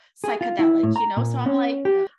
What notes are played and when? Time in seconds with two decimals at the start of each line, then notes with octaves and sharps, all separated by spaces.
0.24 G#4
0.41 F4
0.59 E4
0.83 A2
0.96 A#5
1.17 A#2
1.46 C#4
1.85 G4